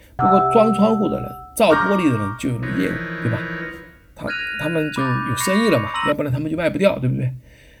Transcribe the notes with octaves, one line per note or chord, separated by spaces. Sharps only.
C3 F#5 E6
A#5 C#6 D6 F6 G6 A#6
E3 F3 D#4 A#4 B4 C#5
F6 F#6 G#6 A#6 D#7 F7
B5 D6 G6 A6
B5 C#6 A#6 C7 C#7 F7
A#5 C6 E6 A#6 D#7 F#7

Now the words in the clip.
不过装窗户的人、造玻璃的人就有了业务，对吧？他他们就有生意了嘛，要不然他们就卖不掉，对不对？